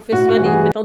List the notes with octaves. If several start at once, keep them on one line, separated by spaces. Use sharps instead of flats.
A2 F#4
F#4
E3 G3
G#4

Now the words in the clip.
fait souvent des, mettons,